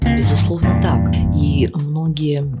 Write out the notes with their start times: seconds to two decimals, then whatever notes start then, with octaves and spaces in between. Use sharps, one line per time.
0.02 C#2 A#3
0.22 A1 G2
0.62 E2 G2 A#2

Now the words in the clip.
Безусловно, так. И многие